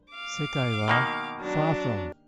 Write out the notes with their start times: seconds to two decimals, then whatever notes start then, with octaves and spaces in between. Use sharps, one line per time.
0.12 F5 D6
0.88 B2 D#3 A#3
1.41 F#3 D4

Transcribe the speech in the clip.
世界は far from、